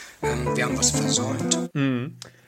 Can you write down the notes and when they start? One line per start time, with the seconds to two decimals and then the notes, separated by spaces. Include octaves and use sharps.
0.23 D2 A4
0.46 D3 A3 B4
0.70 D2 C4
0.81 B3
0.94 D3 A3 C4
1.05 C4
1.17 A2 B3
1.29 C4
1.40 F3 B3 C4
1.52 E4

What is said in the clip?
ähm, wir haben was versäumt. Mhm.